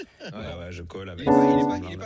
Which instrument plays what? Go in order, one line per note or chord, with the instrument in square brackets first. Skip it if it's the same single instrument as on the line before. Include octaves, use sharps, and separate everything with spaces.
[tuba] C#3 [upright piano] B3 D4 A5